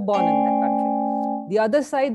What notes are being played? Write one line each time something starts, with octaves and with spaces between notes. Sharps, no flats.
A3 C#4 C5 D5 G5 G#5